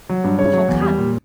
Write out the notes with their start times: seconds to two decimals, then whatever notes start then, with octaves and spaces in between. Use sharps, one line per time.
0.09 F#3
0.24 G2
0.38 C#3 C#5
0.53 F#3
0.69 E2
0.82 G3
0.98 A#2